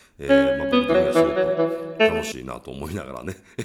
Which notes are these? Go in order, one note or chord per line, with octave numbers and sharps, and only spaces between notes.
C#4
B3
E3
F#3
E3
F#3
E3
A3